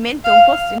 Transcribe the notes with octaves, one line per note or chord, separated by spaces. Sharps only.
F5